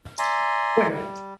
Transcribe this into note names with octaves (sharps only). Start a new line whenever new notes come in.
D5 E5 G#5 A#5 C6
G3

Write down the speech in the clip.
Bueno,